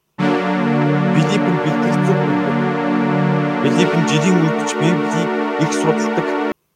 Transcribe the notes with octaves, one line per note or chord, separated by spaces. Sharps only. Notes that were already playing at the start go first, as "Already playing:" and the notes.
D3 F#3 A#3 D4
A3 D4 F#4 A#4